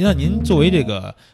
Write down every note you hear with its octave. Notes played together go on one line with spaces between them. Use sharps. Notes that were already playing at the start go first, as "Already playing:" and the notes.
D#2 C#3
A#3
D#2 A#3
G#3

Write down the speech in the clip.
那您作为这个